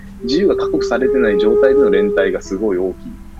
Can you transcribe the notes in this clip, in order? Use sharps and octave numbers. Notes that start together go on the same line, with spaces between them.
G4
G#4